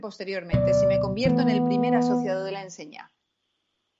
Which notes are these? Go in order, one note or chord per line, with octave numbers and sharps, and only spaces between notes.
D2 B2 F#3 D5
E3 A3 B3